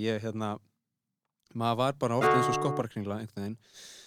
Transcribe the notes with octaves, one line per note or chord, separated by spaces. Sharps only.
D3 F#4 D#5 F5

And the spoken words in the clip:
Ég, hérna, maður var bara ofta eins og skopparakringla einhvern veginn